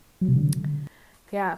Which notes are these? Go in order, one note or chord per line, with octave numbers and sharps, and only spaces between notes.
F#3
C3
D3